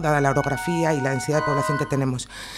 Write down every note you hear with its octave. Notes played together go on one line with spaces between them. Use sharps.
F#5
A#5
D#4 B5 C6 F#6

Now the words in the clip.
dada la orografía y la densidad de población que tenemos.